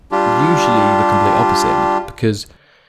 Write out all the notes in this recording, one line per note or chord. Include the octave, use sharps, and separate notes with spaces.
G3 D4 F4 G4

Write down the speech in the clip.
usually the complete opposite because